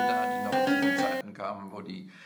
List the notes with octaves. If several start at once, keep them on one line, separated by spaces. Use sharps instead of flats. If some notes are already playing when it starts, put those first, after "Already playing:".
Already playing: B3
C4
C#4
C#4
C4